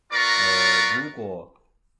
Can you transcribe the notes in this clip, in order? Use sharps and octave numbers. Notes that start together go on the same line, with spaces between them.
B3 F4 A#4 D5 A#5 C#6